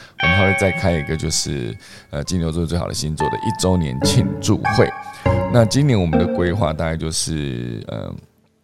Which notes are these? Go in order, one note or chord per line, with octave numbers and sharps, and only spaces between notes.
C#5 G5
A5
G2 D3 C#4
G5 G#5 C#6 D6
A#1 F#2 C#4 A#4 C6
A#3 C4